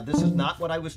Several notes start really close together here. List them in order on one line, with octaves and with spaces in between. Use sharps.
D4 E3 F3